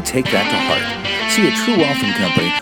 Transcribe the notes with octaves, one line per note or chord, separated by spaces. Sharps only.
G3
A3
D4
C4
C4
A#3
G3
A3
C4
C4
A#3
C4
D4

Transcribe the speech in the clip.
take that to heart. See, at True Wealth and Company,